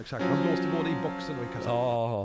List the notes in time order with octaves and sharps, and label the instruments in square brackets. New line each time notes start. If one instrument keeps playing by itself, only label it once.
[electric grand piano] F3 F#3 C#4